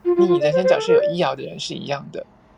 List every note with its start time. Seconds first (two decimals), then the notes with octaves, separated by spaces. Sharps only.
0.04 F4
0.16 F4
0.27 F4
0.39 D5
0.52 C5
0.63 C5
0.74 A4
0.87 A#4
0.98 D5